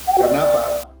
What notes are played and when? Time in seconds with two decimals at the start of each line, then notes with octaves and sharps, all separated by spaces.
0.07 F#5
0.13 G5
0.18 F#4
0.23 D#5
0.28 D5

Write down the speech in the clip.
karena apa?